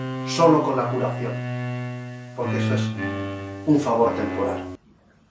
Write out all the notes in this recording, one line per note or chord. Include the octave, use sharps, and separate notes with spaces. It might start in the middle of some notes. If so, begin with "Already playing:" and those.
Already playing: C3
B2
A2
G2
F#2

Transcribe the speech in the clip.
solo con la curación, porque eso es un favor temporal.